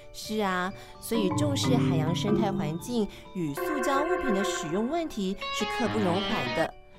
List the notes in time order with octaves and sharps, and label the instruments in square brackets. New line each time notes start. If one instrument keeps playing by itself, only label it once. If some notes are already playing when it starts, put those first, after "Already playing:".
[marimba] F#3 D4 D#4 C#5 B5
G#2 B2 D4
A#2 D3 F3 C4 D4 G4
B5
G3 E4 F4 G#4
[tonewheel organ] F4 F#4 C5
[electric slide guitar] C#5
G#4
G#2
G#2
G3
B3
D#4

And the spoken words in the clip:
是啊，所以重视海洋生态环境与塑胶物品的使用问题是刻不容缓的，